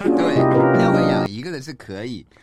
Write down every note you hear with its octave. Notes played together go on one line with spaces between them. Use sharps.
A#3 C#4 D4 F4 F#4 G#4
C3 E4 G4 A#4 D#5
C#4 F4 G4 A#4 B4
F#3 A#3 G4
D4 D#5